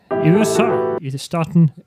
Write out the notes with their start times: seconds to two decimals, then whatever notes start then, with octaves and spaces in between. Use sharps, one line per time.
0.11 A2 E3 E4 G4
0.35 A4
0.40 E4 G4
0.55 F#4 A4
0.70 G4 B4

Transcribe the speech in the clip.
i USA, i staten